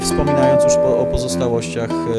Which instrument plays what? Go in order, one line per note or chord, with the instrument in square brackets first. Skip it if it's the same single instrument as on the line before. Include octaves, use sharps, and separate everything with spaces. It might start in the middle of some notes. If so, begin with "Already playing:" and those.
Already playing: [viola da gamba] F2 [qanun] G4
[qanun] F4
D4
D4
[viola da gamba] E2
F2
E2
[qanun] E4